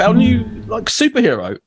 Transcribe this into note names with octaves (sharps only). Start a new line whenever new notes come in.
F3
A3
F#2
G#2